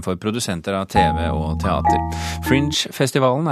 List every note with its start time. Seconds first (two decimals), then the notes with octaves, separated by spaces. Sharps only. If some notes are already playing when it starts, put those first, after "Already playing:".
0.96 E2 A#3 G#5
1.64 B5 D6
1.85 E4 F5 G#5
2.46 D#4